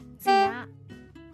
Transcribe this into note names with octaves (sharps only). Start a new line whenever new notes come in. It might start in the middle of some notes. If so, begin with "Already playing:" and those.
G4